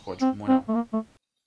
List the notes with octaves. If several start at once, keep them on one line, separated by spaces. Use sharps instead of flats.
C4
C4
A3
A#3
A3